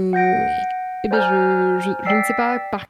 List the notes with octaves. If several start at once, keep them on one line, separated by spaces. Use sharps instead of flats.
F#5 G6 A#6 D7
C5 D5 G#5 A#5 F6 G6
D5 G5 E6 B6 C7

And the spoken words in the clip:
eh bien, je, je, je, ne sais pas par